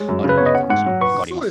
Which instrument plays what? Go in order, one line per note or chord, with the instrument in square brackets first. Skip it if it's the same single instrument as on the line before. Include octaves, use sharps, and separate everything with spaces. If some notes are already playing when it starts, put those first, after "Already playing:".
Already playing: [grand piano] G#3 [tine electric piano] C#5
[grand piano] F#2
C#3
[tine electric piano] B4
[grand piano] B3 [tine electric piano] C#5
[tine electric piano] D#5
[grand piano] C#4 [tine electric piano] F#5
[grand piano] G#2 [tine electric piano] F#5
[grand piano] F#3
[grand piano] B4 [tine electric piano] C#6